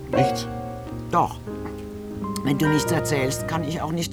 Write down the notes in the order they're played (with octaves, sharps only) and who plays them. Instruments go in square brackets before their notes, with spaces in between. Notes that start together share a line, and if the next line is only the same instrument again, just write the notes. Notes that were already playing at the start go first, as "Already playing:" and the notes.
[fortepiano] C5 C#5 F#5
[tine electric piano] G3 C6
[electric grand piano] A#4 B5 G6 [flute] A#6
[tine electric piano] A#2 F4 [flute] D#5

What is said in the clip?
Nichts? Doch. Wenn du nichts erzählst, kann ich auch nicht